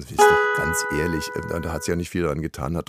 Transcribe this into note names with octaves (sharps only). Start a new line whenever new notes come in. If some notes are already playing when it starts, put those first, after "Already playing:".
G#4 B4